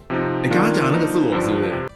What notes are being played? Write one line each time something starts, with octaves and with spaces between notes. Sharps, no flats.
C3 F3 C4 D#4
D#3 A#3 D4 F4
D3 F3 A#3 D#4
G2 D3 F3
C3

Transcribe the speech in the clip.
你刚刚讲的那个是我，是不是？